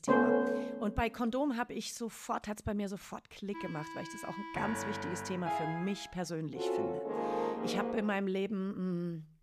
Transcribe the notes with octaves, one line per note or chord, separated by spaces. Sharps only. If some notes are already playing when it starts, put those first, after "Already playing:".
A3 B3 C#4 C5
E4
G1 C#5 A5
E4 G#4 F5 G#5
C4 C#4 F4 F#4 A4
D#3 F3 G#3 A#3 C#4 A4
D#2 G#2 F3 A#3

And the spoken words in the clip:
Thema. Und bei Kondom habe ich sofort, hat es bei mir sofort Klick gemacht, weil ich das auch ein ganz wichtiges Thema für mich persönlich finde. Ich habe in meinem Leben hm,